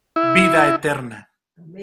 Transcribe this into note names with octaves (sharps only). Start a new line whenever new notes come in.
E4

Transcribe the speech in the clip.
vida eterna.